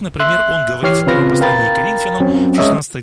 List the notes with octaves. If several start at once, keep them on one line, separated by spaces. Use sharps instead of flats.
E5 C6 F#6
E3 G4 C#5 F6 C7
C#3 C4 F4 B4 F6 A#6
A#4 F5 G5 A#5 B5 A6
F#3 C4 C#4
G#3 C#4 C#5 D#5 E5